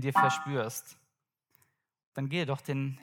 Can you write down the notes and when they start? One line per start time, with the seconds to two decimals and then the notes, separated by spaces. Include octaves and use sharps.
0.15 G5 B5 C#6 D#6 F6 A6